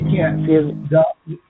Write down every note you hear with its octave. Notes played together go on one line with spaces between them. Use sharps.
D#3 G#3 C4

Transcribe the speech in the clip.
can't, See, do-